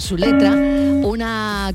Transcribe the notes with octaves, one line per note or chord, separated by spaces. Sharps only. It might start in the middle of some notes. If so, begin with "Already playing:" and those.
C#4 D5